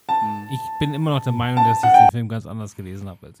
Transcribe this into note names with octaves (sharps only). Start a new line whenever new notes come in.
A5
A5
F#5
G5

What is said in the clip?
Ich bin immer noch der Meinung, dass ich den Film ganz anders gelesen habe als